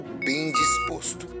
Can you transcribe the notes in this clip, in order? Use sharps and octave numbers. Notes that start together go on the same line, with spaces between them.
C#7
D#6